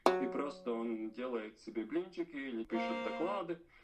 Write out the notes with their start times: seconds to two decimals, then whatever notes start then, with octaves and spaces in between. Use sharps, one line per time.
0.06 F#3
2.72 A#3 C5 F5